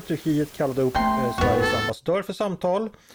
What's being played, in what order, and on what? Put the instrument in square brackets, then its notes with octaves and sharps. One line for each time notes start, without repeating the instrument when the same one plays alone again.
[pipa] C3 G5 C6 [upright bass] A3 C#4
[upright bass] F2 G#2 [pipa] B3 F#4
[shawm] A4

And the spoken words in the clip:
Turkiet kallade upp eh, Sveriges ambassadör för samtal